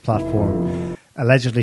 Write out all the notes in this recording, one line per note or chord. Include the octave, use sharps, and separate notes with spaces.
F1 E4
F2 D3 F3
F1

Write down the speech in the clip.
platform, allegedly